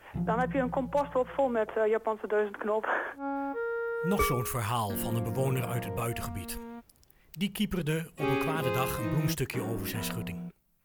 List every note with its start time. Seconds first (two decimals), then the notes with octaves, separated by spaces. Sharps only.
0.14 B1 E3 F3
3.15 C#4
3.55 A#4
4.19 G#4
4.90 F#2 A#2 D#3 F3 A#3
8.19 C#4 G4 G#4
8.59 F2 G#4 C5
9.00 E3 D#4
9.53 F#3 G#3 C#4 D#4 F#4 A#4
9.93 F3 B3 A#4 D5 E5 B5